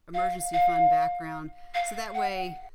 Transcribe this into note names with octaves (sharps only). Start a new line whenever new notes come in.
F5
F5
F5
F#5